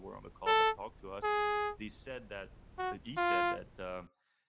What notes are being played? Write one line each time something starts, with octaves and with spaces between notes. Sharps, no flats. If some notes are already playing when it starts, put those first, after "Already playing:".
A4
G#4
F#4
F4